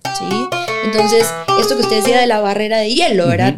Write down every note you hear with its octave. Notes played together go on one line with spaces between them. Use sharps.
G4
F#4
F4
A3
G#4
E3
G4
G#4
G4
C4